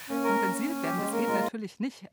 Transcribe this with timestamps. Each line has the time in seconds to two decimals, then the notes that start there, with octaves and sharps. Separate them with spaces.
0.09 A#3 C#4
0.24 A#4
0.39 C#4
0.53 C#4
0.68 C#4
0.83 G4
0.97 G#3 C#4
1.12 A#3 A#4
1.28 G#3 F4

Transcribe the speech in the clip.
kompensiert werden. Das geht natürlich nicht.